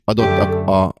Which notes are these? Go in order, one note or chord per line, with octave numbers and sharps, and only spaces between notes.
F#2 D3 A3 G4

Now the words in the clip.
adott a, a,